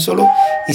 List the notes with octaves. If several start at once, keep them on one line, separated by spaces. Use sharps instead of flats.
G5
G#5
G5
D#5